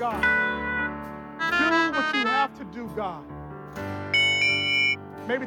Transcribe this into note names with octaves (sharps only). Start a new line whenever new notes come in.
B4
E4
F4
E4
D#4
G#4
A4
C#7 F#7
D7